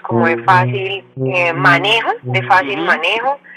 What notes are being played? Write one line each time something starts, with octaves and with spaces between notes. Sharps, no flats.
A#2
B2
C3
C#3
B2